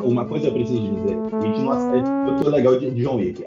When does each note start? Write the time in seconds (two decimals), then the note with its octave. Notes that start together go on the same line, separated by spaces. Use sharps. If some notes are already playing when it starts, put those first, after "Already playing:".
Already playing: G#3
0.27 A3
1.32 A3
1.67 B3
2.01 C#4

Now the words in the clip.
Uma coisa eu preciso dizer. A gente não, eu tô legal de, de John Wick.